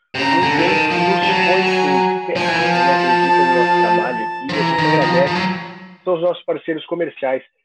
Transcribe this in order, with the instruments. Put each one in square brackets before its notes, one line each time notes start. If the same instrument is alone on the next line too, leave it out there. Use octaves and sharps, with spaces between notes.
[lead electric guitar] C3
[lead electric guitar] C#3 [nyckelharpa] A#5
[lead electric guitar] D3
[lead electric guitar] E3 [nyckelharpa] A5
[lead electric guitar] D#3
F3
G3
F#3
[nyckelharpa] G#5
[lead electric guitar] F3 [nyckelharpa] G#5
[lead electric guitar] E3
F3
[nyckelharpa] A5
[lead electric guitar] F3
[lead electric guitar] E3 [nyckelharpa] A#5
[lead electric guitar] D#3
F3
F3
F#3